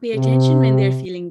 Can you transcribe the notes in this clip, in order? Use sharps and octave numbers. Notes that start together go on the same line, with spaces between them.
C3